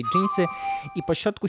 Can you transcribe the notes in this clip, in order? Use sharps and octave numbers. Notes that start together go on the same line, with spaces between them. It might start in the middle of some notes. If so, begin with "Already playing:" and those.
D#6
D6
C6
G5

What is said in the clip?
i dżinsy i pośrodku